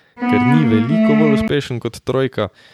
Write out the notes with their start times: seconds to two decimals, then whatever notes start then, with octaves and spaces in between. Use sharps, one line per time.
0.18 B3
0.53 A#3
0.89 A3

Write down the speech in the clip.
ker ni veliko bolj uspešen kot trojka,